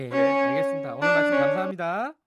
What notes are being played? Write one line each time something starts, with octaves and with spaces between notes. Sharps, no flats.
C#4
D4
C#4